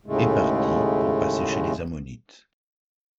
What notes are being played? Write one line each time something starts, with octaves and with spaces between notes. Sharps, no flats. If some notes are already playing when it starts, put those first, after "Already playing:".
D#2 A2 C#3 G#3 A3